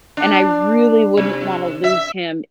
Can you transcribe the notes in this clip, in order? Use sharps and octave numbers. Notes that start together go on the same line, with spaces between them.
D4
C3
E5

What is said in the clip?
And I really wouldn't want to lose him